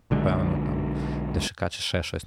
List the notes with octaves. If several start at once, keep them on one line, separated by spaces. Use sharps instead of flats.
B1 D3 G#3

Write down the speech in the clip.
певно, там ДШК чи ще щось.